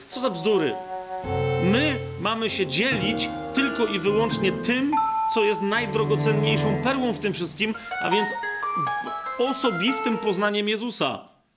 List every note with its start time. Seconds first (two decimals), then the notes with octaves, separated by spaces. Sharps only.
0.12 F#3
1.24 F#2 C3 C4 A4
2.46 F#1 C4 E7
2.91 D#2 A#2 F5
3.57 D4 E4 F6
4.07 D2 D#3 C4 C6
4.31 E2 A#2 F3 A3 G6
4.93 A5 E6
5.74 E2 D3
7.74 F5
7.91 F#5
8.11 A#5
8.43 G#4
8.63 D6
8.87 G#5
9.07 E5
9.26 C5
9.46 E5
9.64 F5
9.87 A4
10.12 A#4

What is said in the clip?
Co za bzdury. My mamy się dzielić tylko i wyłącznie tym, co jest najdrogocenniejszą perłą w tym wszystkim, a więc osobistym poznaniem Jezusa.